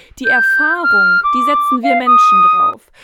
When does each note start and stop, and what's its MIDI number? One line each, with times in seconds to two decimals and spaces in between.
0.24 0.73 91
0.82 1.20 89
1.23 1.75 86
1.83 1.99 77
2.06 2.70 87